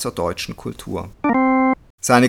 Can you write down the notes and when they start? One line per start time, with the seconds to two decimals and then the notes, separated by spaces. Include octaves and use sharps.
1.24 D4
1.29 A#3
1.34 C4